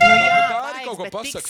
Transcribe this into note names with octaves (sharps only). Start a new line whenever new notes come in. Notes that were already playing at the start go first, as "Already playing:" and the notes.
Already playing: F5